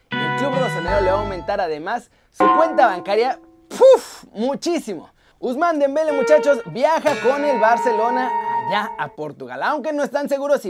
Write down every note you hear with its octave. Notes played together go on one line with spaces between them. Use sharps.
C#2 B3 F#4 B4
D#3 F#3 B5
G1 E5 A5
E4 F4 C5 F#5 C6
A#4
G#3 A3
A#5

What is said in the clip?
El club rosonero le va a aumentar además su cuenta bancaria, ¡puf! muchísimo. Usman Dembele, muchachos, viaja con el Barcelona allá a Portugal, aunque no están seguros si